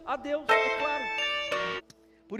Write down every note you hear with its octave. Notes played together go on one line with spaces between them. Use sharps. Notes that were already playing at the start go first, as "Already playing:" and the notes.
A4 C5 D#5 E5 G6 C#7
A5
D5 A6 F7
F#4 A#4 D5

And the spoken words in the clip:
a Deus, é claro. Por